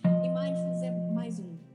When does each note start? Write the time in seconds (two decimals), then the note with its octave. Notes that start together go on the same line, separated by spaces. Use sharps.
0.04 F3 D#5